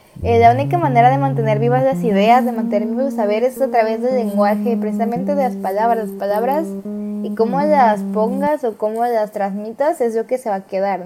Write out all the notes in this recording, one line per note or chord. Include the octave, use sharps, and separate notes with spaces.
F2
G2
A#2
C#3
C#3
F3
G3
A#3
A#3
G#3
F3
G3
G3
G#3
G#3
G3
F3
G#3
G3
G#3
G3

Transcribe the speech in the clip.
eh, la única manera de mantener vivas las ideas, de mantener vivos los saberes es a través del lenguaje, precisamente de las palabras. Las palabras y cómo las pongas o cómo las transmitas es lo que se va a quedar,